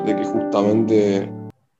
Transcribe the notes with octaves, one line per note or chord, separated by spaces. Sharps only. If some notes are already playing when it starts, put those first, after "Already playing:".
Already playing: E3 G3 C4 G4
D4
D4
A2 F#3 A3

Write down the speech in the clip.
de que justamente